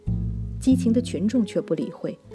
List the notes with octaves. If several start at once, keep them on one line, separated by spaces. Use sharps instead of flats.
A#1 A2 F3
G2 F3 C4